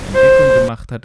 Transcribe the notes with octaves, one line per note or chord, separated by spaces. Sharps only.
C5